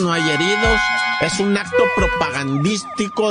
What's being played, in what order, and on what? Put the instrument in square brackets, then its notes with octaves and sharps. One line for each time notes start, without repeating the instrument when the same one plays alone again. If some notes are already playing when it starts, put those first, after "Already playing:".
[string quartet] F#5 G#5 C6
[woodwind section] B4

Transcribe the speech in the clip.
no hay heridos. Es un acto propagandístico